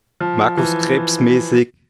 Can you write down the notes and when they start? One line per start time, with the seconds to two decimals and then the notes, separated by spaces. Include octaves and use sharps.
0.20 F3
0.57 E3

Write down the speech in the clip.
Markus Krebs mäßig